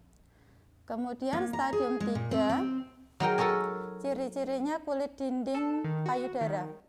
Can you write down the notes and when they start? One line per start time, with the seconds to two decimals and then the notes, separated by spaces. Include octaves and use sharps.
1.33 A#3
1.53 A#5
1.73 G#4
2.00 G#3
2.15 A#2
2.31 C4
2.50 C4
3.20 F#3 D#4 A#4 G5
3.38 A4 A#4 C#5 D#5 G#5
5.55 A4
5.84 D#3
6.06 F#4
6.41 D#3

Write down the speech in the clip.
Kemudian stadium 3, ciri-cirinya kulit dinding payudara.